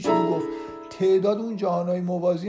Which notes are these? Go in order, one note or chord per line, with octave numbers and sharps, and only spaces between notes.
D4 E4 G#4 A4 E5 A#5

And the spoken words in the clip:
چیزی گفت. تعداد اون جهانهای موازی